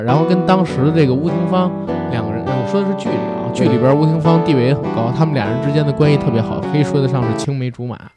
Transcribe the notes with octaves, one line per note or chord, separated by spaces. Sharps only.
E3 B3 F#4 B4
F#2 D3 F#3 B3
G2 E3 G3 C#4
F#2 E3 B3 D4
C#3 G3 D4 G4
A2 F#3 B3 D4 G4
G2 D3 A3 D4 A4
E3 B3 D4 A4
E3 G3 D4 F#4
F#2 E3 A3 E4
G2 E3 G3 B3
C#3 F#3 C#4 F#4
C#3 E3 A3 E4 G4